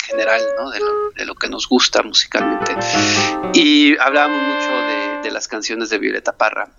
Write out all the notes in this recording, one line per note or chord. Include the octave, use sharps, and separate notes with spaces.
C#5
G#4
F4 G4 A4
A4 B4
A#2 A4 C5
G#2 F#4 E5 F5
C4 D#4 G4 A4
F#3 D#4
D4 C5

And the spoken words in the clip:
general, ¿no? de, lo, de lo que nos gusta musicalmente. Y hablábamos mucho de, de, las canciones de Violeta Parra.